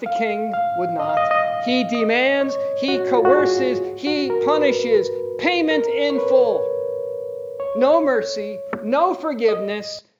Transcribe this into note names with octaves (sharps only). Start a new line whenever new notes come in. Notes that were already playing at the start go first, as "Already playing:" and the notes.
F5
F5
D#5
F5
D#5
D#5
D#5
C#5
F#4
F4
F#4
G#4
F#4
A#4
B4
A#4
C#5
B4
C#5
D#5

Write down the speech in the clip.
the king would not. He demands, he coerces, he punishes payment in full. No mercy, no forgiveness,